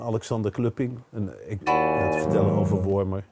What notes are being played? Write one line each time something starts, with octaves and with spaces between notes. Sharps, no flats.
D#2 E4 F#4 D5 G#5
G#2 D#3 F#3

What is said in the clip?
Alexander Klupping. En ik had te vertellen over Wormer.